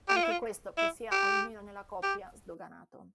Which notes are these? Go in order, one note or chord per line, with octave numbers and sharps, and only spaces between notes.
G4
F4
E4
F4
E4
G4
G4